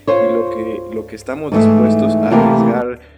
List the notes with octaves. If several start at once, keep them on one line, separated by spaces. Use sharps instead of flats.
F4 C5 C#5
G#2 E3 A3 E5
C3 E3 A3 A#3 G4 A#4